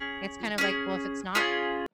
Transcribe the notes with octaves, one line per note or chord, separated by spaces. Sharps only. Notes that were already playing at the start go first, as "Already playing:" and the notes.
Already playing: C#4 G#4
C#4 G#4
C#4 F4 G#4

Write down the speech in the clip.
it's kind of Mhm. like well if it's not